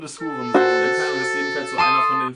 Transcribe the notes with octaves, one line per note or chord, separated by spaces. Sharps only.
A4
F#4 C5
A5 C6 D#6